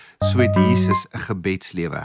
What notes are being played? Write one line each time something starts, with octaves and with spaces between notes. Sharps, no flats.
G2 D#5
D#5
F#3 B5
C6